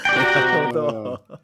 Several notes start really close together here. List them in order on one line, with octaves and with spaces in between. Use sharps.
G5 D5 G4 F#4 A#5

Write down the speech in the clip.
なるほど。